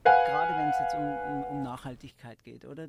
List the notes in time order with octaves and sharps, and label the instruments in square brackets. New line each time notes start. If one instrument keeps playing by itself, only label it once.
[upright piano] B4 F5 F#5 G#5